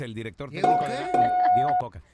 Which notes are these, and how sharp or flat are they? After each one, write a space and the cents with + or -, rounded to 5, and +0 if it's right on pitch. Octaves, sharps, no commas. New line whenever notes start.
F#5 -35
F#5 -30